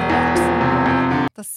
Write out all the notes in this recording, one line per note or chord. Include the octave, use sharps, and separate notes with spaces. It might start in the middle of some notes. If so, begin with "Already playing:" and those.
Already playing: E1
E2
F3
C3
F2
D3